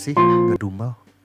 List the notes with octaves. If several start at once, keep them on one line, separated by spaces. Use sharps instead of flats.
A#2 F3 C6